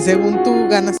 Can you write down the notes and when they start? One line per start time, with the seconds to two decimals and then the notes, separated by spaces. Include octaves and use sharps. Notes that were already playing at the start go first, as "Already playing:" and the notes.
Already playing: A1 G#2 F4 G#4
0.12 F4 G#4
0.32 F#4
0.53 F4